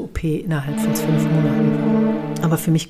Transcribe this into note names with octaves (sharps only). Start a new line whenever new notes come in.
D#3 A3 D4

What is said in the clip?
OP innerhalb von zwölf Monaten war. Aber für mich